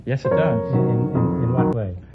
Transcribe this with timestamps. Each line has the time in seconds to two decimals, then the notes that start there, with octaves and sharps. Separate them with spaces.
0.25 C5
0.31 F2 A#4 C#5
0.73 D#3 F#3
1.15 F2
1.57 D#3 F#3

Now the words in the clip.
Yes, it does. In, in, in what way?